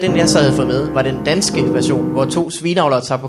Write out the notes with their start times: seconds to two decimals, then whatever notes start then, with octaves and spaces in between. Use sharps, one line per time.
0.06 C#2 C3 D#3 G3 C4
1.53 F2 C3 D#3 F#3 B3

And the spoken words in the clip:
den jeg så havde fået med, var den danske version, hvor to svinavlere tager på